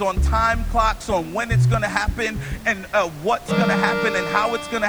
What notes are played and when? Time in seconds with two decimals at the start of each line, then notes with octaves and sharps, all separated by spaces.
0.17 C#2
0.38 E2
0.53 D#1
1.09 B3
1.51 B2
1.73 D4
2.08 D4
2.35 C#3
2.51 A3
3.48 E3 F#3 G3 D4 A#4